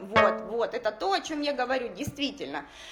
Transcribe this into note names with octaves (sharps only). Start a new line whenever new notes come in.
A3 C#5 D#5